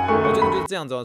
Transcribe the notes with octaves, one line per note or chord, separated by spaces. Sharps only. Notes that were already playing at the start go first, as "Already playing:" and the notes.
Already playing: F#2 F#5 G#5
D#3 A3 C#6
C#6
B5